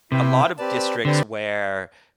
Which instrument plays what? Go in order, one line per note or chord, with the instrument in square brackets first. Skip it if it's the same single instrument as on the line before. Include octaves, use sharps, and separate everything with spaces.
[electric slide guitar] C3 [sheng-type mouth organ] E4 B4 E5 G5
[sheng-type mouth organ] C4 G4 B4 D5 A5
[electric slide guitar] D3 [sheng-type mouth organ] C4 G4 B4 D5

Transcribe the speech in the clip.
a lot of districts where